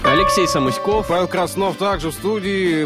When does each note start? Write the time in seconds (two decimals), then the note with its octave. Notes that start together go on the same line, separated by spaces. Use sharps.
0.04 C#5 D5